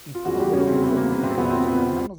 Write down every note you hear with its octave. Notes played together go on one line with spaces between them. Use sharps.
F4
E2 C#3 E3 F#3 F#4
G3 G4
C#3 C#4
C3 C4
E2 C#3 E3 B3
A#3
B3
C3 C4
E2 C3 F3 B3
C4
B3